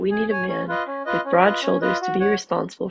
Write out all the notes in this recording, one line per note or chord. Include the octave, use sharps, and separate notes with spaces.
G#4
C#5 G#5
C#4
F4 B4 D#5
C#4
F4 B4 D#5
C#4
F4 B4 D#5
C#4
F4 B4 D#5
F#4
C#5 F#5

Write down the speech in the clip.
we need a man with broad shoulders to be responsible